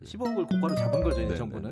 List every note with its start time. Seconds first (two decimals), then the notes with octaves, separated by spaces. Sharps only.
0.25 A#3 E5
0.51 F#3
0.69 D#5
0.77 A#2 D5
0.93 C#5
1.02 C2
1.11 C5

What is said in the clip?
15억을 고가로 잡은 거죠, 네 정부는.